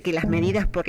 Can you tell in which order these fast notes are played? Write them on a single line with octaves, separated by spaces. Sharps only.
G#3 A3 G2 A#2